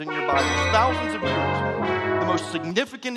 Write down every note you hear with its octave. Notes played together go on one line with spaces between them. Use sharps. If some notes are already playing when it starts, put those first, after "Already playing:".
F#4 A#4
F2 D4 C5 C#6 D#6 B6
D#4
F#2 C#3 G#3 A#3 C5
G#2 E4 F#4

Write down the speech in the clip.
in your Bibles, thousands of years, the most significant